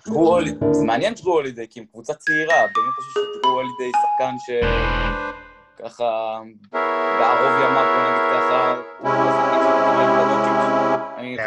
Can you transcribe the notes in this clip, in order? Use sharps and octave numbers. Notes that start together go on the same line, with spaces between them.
A3 A#4
E2 D4
D#2 D3 D4 E4 A#4 D5
G#6
A#6
D6
G#4
B5
G#5
E1 A2 G#3 D4 B4 C5
B3 E4 G#4 A#4 C#5 E5
C3 G#3 C#4 E4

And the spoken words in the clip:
ג'רו הולידי, זה מעניין ג'רו הולידי, כי הם קבוצה צעירה, באמת חושב שג'רו הולידי שחקן שככה, בערוב ימיו, בוא נגיד ככה, הוא השחקן שמתאים ללוקה דונצ'יץ'. אני כן.